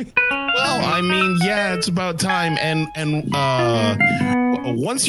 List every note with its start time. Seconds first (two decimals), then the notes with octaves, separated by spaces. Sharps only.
0.17 B4
0.31 C#4
0.48 F5
0.64 E4
0.80 F3
0.92 D#6
1.10 D#4
1.21 E6
1.41 F#5
1.57 D#5
1.69 A4
2.29 G#5
3.32 B5
3.59 F4
3.74 A#3
4.00 F5
4.21 B3
4.57 C#4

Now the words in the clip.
Well, I mean, yeah, it's about time. And and uh once